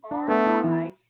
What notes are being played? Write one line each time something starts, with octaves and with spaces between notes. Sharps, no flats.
D4
A3 B3
E4
E3